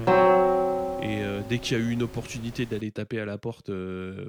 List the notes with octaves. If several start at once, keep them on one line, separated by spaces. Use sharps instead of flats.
F#3 C4